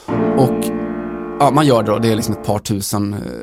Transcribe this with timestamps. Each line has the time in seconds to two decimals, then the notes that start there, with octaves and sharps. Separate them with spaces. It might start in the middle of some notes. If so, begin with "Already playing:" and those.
0.08 A#1 A#2 A3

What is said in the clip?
och ja, man gör det då, det är liksom ett par tusen eh,